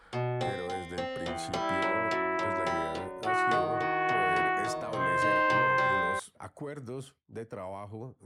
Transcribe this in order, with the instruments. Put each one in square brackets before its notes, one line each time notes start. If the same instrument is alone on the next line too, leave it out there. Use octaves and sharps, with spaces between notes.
[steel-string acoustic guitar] B2
C4
C4
C4
E2
[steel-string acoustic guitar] G3 [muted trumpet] E4
[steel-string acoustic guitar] F#2
F#2
F#2
G3
F#2
[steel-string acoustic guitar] E2 [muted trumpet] F#4
[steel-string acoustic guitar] D#3
[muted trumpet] F#4
[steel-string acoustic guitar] D#3
E2
E2
D#3
[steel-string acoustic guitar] C3 [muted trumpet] C5
[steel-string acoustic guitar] D#4
C3
G3